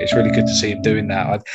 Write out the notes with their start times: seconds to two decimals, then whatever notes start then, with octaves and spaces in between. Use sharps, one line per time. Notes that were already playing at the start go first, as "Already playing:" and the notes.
Already playing: E2 D5
0.12 B2 A3 C#4 E5
0.47 F#2
0.83 D3 A3 C#4
1.18 B2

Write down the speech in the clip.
It's really good to see him doing that. I,